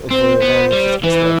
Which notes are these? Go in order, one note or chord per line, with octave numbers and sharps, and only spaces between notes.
C4 C5
B3
G3
E3 B4